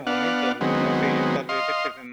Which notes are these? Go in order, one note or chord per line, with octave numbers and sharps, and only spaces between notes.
B3 D4 F5 F#5
D#3 F#3 G#3 B3 C4
D#5 F5 C6